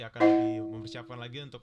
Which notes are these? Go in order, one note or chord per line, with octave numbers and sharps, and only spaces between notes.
E4 C5 D#5 F#5